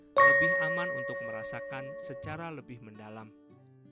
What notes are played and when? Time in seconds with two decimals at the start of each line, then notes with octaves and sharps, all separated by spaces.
0.17 C#5 C#6 A#6